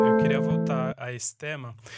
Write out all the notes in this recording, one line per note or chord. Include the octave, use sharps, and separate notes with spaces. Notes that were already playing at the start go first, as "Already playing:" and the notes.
Already playing: A3 A4 C5
E3
E3